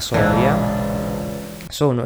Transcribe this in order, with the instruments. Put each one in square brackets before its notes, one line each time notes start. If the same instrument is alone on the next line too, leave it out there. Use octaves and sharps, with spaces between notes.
[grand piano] E1 A#1 D#5 [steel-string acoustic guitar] C#3 D4 [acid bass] E3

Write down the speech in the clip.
soia, sono